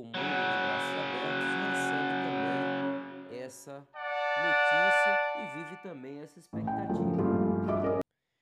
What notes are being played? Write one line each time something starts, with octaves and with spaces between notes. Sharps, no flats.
C#3 F#3
D5 F#5 A5
A1
G5
F#2 C#3 F3 A3
A#1 G2 A3 F4 G4
F#4 G#4 D#5 E5 D6
C#4 A#4 D#5